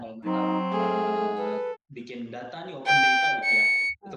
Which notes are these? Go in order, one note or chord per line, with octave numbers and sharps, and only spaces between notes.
F#3 C4 D#4
A3 G#4
A4 B4
G5
C#7